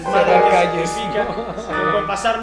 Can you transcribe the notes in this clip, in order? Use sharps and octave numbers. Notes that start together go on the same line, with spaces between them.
B4 C5 G5
F#4 G#4 A#4 D5 D#5 G#5
A#5 D6 D#6 F#6 A6